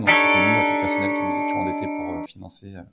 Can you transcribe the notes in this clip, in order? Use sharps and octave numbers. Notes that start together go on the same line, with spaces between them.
D4 D#4 G4 A4 C#5